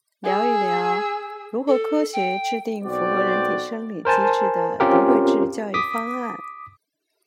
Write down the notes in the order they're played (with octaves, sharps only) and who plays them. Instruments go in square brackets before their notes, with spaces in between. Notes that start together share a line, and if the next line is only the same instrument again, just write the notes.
[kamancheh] G#4 E6
[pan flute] A4
G5
[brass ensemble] B1 C4 F#4 D5
[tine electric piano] A#4 C5 G#5 A5
C4 C#4 F4 G4 A#4
D6 D#6 B6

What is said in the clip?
聊一聊如何科学制定符合人体生理机制的德惠制教育方案。